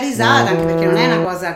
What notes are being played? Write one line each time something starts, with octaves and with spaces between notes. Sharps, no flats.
A#2
E3